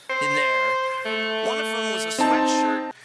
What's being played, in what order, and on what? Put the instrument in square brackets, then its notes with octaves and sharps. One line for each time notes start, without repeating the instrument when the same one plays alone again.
[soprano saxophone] C5
A3
[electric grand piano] C4 D#4 A5